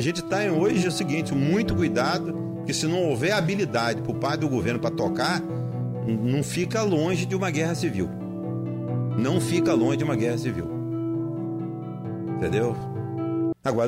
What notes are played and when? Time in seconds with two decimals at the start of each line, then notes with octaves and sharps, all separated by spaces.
0.07 E4
0.30 C3
0.53 F#3
0.75 F#3
0.98 D4
1.21 A2
1.43 D4
1.65 A2
1.88 D4
2.11 E3
2.33 B2
2.56 B2
2.78 C3
3.02 C3
3.24 D3
3.46 D3
3.68 E4
3.92 B2
4.14 D4
4.37 A2
4.59 E3
4.82 E3
5.05 F#3
5.27 F#3
5.49 B2
5.72 B2
5.95 B2
6.17 B2
6.40 D4
6.62 B2
6.85 C4
7.08 B2
7.30 F#3
7.53 F#3
7.76 A2
7.98 A2
8.20 D4
8.43 B2
8.66 D4
8.88 B2
9.11 E4
9.34 A2
9.56 E4
9.79 B2
10.01 D3
10.24 D3
10.47 E4
10.69 B2
10.92 E4
11.14 D3
11.36 F#3
11.59 F#3
11.82 E4
12.04 A2
12.27 C3
12.50 C3
12.73 A2
12.95 A2
13.18 E4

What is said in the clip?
gente está hoje é o seguinte, muito cuidado, que se não houver habilidade por parte do governo para tocar, não fica longe de uma guerra civil. Não fica longe de uma guerra civil. Entendeu? Agora,